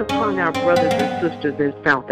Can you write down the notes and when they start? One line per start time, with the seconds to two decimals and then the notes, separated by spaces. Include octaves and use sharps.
0.09 C#4
0.55 C4
0.76 B3
0.91 A#3
0.99 B3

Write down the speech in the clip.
upon our brothers and sisters in South